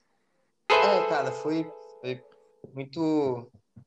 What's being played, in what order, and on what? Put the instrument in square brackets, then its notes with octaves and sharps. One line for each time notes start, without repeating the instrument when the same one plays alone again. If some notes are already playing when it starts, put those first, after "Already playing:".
[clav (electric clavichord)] G#4 A4 B4 C5 E5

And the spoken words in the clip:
é, cara, foi muito